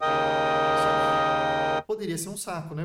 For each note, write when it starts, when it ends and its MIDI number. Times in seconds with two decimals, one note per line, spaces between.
0.01 1.79 39
0.01 1.79 49
0.01 1.79 70
0.01 1.79 75
0.01 1.79 79
0.01 1.79 87